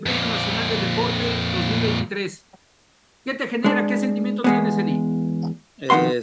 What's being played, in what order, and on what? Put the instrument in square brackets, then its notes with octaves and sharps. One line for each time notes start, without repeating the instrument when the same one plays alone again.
[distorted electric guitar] F2 A#2
[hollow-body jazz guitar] G#3 D4
E2 G#3 B3
F2 D#3 A3 F#5 C6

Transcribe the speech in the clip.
Premio Nacional del Deporte 2023. ¿Qué te genera? ¿Qué sentimiento tienes, Eddie? Eh,